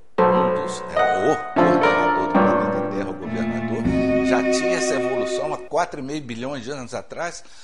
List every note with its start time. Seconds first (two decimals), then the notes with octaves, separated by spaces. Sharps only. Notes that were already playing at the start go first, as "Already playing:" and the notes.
0.18 B1 A4 C5
0.96 D#5 F#5
1.56 D3 F3 C#4 D4 E5 A5
1.81 A4 A#4 D5
2.35 G2 A#2 C#5 D5 G5
3.23 A#2 A3
3.85 C4 F#4 D#5